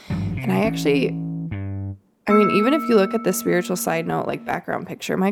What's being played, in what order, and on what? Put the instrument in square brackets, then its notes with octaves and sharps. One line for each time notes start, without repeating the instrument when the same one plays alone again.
[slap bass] G#1 G2 F3 G3
C3
E3 C#4
G2
[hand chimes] A#3 E6 C#7